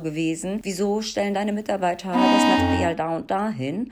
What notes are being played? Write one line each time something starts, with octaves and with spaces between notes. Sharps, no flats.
B3 C#4 D#4
F2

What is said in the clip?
gewesen. Wieso stellen deine Mitarbeiter das Material da und da hin?